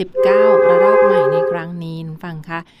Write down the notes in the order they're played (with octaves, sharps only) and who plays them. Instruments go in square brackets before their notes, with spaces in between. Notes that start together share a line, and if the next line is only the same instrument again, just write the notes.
[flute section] G4 G#4 C5